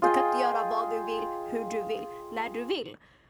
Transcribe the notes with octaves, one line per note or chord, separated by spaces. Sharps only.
F4 G#4 D#5 G5